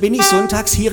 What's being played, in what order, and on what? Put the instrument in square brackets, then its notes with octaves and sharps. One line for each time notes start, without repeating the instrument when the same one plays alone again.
[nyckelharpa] G4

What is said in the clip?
bin ich sonntags hier